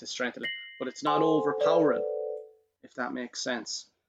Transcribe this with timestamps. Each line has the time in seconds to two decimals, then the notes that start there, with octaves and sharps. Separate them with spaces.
0.43 A#6 C7 F#7
1.07 A4 C5 F#5 G#5 C6
1.61 B4 D5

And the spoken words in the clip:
the strength of it, but it's not overpowering, if that makes sense.